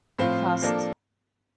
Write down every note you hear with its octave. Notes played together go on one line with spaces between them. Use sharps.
A2 F3 C4 F4
F3 A#3 D4 A4